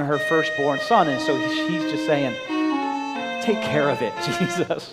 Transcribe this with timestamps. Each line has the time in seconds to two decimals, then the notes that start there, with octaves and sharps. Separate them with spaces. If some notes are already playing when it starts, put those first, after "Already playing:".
0.13 D#5
1.14 D#4
1.81 C5
2.48 D#4 F#4
2.71 C#4
2.82 A4
2.93 C#4
3.15 A#3 C5
3.49 A3
3.83 F#3 A4
4.17 F4